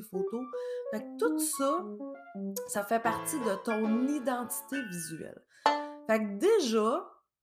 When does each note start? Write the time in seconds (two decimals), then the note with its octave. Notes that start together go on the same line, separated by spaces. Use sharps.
0.13 G4
0.27 D6
0.53 B4
0.85 C#5
0.98 C4
1.25 D#4
1.53 C#6
1.78 G#3
1.99 C#4
2.14 F5
2.35 G3
2.56 B4
2.77 F6
3.04 A2 E3 C5 A5 B5 B6
3.40 A#4 C5 B5 C6
3.68 F6 G#6 D7
3.84 A3 C#4 F4 A4 C#5
4.72 F#6 G6 A6 E7 F7
5.66 D4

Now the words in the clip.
photos. Fait que tout ça, ça fait partie de ton identité visuelle. Fait que déjà,